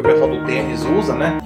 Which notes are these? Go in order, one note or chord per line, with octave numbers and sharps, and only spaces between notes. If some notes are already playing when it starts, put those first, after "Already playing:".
D#3 A#4
D#3
D#3
D#3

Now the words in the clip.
o pessoal do tênis usa, né?